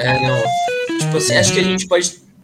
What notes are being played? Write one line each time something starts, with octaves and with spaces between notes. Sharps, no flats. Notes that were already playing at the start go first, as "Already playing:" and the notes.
G#5
C#5
F5
B4
E4
D#3
F#4
D5
F#3
F#3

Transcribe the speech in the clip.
É, não. Tipo assim, acho que a gente pode